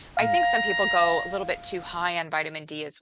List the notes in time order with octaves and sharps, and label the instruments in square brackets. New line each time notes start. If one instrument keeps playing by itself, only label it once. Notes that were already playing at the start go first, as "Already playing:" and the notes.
[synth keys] F5 [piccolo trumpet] A#5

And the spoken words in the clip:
I Mm, think some people go a little bit too high on vitamin D as